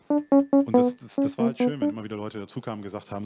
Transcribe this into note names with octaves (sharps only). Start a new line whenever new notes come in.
D4
C#4
C#4
B3
C#4
A#3
B3
D4